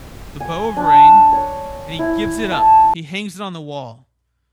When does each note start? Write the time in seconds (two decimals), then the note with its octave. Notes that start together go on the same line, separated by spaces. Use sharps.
0.40 G#5
0.77 D4
1.33 C#5
1.99 E4
2.52 A5